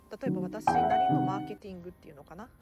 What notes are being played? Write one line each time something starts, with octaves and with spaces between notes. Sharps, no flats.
D#3 F#3
E2 G5
F#5
E5
F#5
C3 D#3